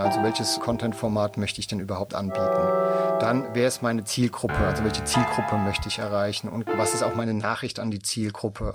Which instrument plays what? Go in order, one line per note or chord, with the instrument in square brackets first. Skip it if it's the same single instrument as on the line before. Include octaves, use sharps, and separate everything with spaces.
[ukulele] E4 G4 G5 A#5
[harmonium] E3 F#3 G4 E5
[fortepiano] D2
E5 F5 G#5 A5 B5 D#6
F4 A4 F5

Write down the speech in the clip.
Also welches Content-Format möchte ich denn überhaupt anbieten? Dann, wer ist meine Zielgruppe? Also welche Zielgruppe möchte ich erreichen? Und was ist auch meine Nachricht an die Zielgruppe?